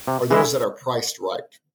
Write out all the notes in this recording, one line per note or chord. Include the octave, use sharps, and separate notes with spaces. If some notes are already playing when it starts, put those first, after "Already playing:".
C3
E3 G#3 E4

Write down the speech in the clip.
are those that are priced right